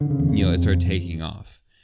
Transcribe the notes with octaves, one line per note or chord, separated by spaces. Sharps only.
D3
C#3
E2
C#3
F2